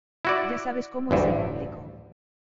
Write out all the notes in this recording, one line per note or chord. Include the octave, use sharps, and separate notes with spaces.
E4 F#4 D5
A1 D2 G2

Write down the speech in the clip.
Ya sabes cómo es el público.